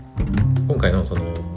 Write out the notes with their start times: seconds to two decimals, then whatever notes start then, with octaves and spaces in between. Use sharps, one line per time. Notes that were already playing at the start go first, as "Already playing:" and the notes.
0.20 D#3
0.27 G2
0.33 G#2
0.40 C3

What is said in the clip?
今回のその